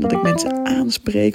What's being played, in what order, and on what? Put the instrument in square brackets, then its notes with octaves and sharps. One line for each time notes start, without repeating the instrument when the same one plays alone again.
[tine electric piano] A#3
G4
D5
E4
C4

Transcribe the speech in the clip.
Dat ik mensen aanspreek.